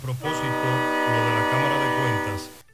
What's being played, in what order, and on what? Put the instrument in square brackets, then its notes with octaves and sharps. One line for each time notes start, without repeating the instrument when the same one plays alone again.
[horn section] B3 D#4 G4 D5 D#5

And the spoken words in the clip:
propósito, lo de la Cámara de Cuentas,